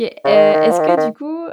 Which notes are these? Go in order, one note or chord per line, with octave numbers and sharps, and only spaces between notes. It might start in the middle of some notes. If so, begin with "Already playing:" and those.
C#3
D#3
D#3
F3
D#3
F3
D#3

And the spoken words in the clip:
euh, est-ce que du coup,